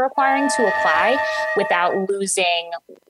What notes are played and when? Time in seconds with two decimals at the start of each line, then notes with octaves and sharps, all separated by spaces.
0.16 D#5 E5 A5 D6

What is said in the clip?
requiring to apply without losing